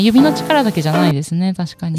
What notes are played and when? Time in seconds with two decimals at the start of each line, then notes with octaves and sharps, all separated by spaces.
0.18 C#3 E3 A3 B3
0.93 C#4 D4 F#4 A4 D5 D#5 F5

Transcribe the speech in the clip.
指の力だけじゃないですね、確かに。